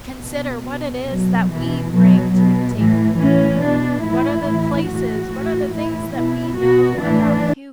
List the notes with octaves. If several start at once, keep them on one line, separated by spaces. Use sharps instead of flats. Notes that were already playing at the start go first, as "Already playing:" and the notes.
B2
B2
B2 F#3
B2 E3
B2 F#3
B2
A2 E3
A2 E3 C#4
B2 D4
A2 E3 E4
A2 E3
A2 E3 F#4
A2 E3
A2 E3 E4
B2 E4
B2 F#4
A2 E3 D4